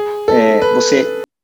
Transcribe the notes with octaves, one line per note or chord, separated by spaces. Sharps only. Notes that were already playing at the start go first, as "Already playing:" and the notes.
Already playing: G#4
A4
B4